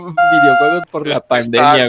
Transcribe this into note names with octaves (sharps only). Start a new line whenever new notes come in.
F5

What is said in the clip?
videojuegos por la pandemia, güey.